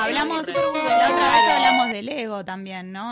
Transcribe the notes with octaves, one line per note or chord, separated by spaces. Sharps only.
C#5
D#4
F5
F4
A#5
F#5
F#5